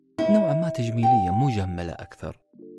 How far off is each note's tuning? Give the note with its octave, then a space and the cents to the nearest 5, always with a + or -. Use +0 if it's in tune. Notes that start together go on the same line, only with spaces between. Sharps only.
E4 -35
G5 -10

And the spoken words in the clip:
نوعا ما تجميلية مجملة أكثر.